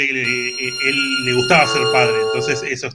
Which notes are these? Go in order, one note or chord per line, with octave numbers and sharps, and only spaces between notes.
F6
A2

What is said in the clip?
él, le gustaba ser padre, entonces eso